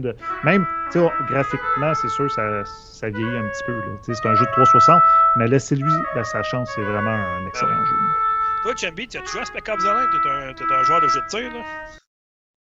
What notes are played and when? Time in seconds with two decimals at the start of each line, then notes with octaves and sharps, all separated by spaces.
0.21 E4
0.30 F#4
0.39 E4
0.87 C#4
0.97 D#4
1.07 E4
1.22 E4
1.36 G#4
1.51 B4
1.62 A4
1.74 G#4
1.86 A4
3.14 B4
3.23 C#5
4.10 D#5
4.24 E5
4.38 C#5
4.53 E5
5.82 E5
5.94 D#5
6.05 C#5
6.16 D#5
6.68 C#5
6.82 B4
6.96 C#5
7.55 A4
9.17 F#4
9.27 G#4
9.70 E4
10.57 E4
11.43 D#4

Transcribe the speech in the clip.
De... Même tu sais, on- graphiquement, c'est sûr, ça, ça vieillit un petit peu. C'est un jeu de 360, mais laissez-lui là, sa chance. C'est vraiment un excellent Ben oui, jeu. oui. Toi, Chambi, tu as joué à Spec Ops The Line? Tu es, un joueur de jeu de tir, là?